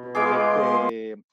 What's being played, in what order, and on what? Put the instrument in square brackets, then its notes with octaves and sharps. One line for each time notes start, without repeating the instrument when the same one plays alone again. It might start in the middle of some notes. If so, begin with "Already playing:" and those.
Already playing: [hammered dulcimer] B2
[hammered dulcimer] G#3 B3 F4 G#4 [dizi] D6
[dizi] C6
D6
C6